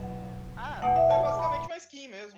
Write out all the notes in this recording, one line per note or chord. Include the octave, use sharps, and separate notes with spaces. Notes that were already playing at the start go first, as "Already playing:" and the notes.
Already playing: E2 B2 F#3
E2 B2 A3 F#5
E5
A5
D6
B5